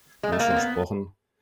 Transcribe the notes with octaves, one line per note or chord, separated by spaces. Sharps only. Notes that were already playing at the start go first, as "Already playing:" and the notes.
G#3
A3
A#3
C4
B3